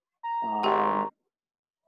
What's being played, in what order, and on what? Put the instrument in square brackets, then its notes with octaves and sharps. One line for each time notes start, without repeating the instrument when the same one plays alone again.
[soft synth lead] A#5
[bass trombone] G#1 [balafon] G4 G5 [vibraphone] C6 C#6